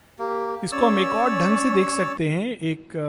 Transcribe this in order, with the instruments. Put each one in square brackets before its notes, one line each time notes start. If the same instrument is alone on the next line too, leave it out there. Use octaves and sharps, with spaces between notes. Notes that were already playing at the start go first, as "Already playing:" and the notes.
[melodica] A#3 [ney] G4
[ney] C#4 [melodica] C#5 D5 E6